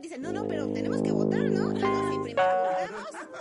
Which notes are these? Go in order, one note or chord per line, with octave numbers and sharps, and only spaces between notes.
G#1
G4 C6
C#5 F#5